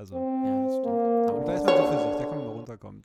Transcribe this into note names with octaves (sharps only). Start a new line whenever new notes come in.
C4
A#3
D3
C#5